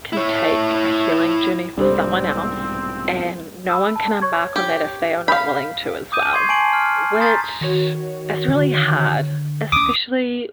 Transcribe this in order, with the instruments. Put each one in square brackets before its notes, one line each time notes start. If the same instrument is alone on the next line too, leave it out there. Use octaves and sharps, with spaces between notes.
[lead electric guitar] E4 C#5
[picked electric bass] B1 G#2 C3 [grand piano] G3 [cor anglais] C4 [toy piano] D4 A4 C5
[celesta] B5 E6
A5
C#5 C#6 G#6
[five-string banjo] G4
[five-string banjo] F5 B5 [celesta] G6 B6
[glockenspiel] D6 D#6 G6 D#7
C6 C#6 D#6 G#6 C7
G#5 A5 D7 F#7
F6
A#5 C6 D#6 G6 A6 B6
[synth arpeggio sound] D#3 F#4 C#5
[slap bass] D3
[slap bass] D2 C#4 [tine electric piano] D6 D#6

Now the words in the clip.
can take a healing journey for someone else and no one can embark on that if they are not willing to as well, which is really hard, especially